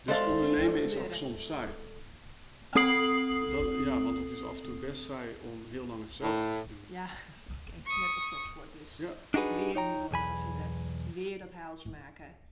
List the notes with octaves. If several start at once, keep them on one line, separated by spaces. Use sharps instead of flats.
G#3 A3 A4 C5 D5 F5
C4 A4 D#6 C7 F#7
A2
C#6 D#6
D4 D#4 F#4 G#4 B4
D#4 C#5 G5 A#5
B1 E2 G#5 B5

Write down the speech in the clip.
Dus Dat ondernemen is ook soms saai. Oh, Dat, ja, want het is af en toe best saai om heel lang hetzelfde te doen. ja. Oké, net als topsport dus. Ja, Toch weer in die boot gaan zitten. Weer dat haaltje maken.